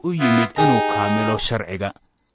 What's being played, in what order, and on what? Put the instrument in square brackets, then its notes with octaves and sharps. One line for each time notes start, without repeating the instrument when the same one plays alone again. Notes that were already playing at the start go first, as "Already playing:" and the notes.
[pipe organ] B3 E4 F4
[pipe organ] D#4 [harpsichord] G4 G#4 A#5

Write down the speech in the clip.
u yimid inuu kaamilo sharciga.